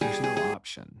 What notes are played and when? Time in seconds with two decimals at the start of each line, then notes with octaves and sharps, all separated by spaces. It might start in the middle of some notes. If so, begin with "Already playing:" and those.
0.01 G3 G#4
0.24 G#4
0.37 G#4